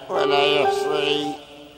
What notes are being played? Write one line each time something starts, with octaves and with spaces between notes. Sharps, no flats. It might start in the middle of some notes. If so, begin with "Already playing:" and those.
G4 G#4
G5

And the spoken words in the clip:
ولا يحصي